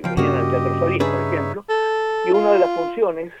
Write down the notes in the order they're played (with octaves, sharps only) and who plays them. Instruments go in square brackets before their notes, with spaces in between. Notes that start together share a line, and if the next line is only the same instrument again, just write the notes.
[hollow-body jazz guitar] C#2 F3 [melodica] F5 G5
[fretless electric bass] G2 C#3 G3 [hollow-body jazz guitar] A#3 F#4 [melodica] G4 D#5
[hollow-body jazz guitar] D4 G#4 B4 [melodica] D#4 C#5 E5
[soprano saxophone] A4
F4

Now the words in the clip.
venían al Teatro Solís, por ejemplo, y una de las funciones,